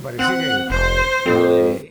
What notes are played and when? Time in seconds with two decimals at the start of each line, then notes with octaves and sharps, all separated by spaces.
0.19 C4 F#5
0.70 F1 C5
1.26 F2 C4